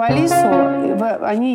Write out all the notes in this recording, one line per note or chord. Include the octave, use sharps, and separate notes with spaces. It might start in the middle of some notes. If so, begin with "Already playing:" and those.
C#3
F4
C#4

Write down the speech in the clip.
Алису, они